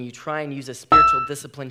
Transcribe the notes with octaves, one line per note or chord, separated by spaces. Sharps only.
E6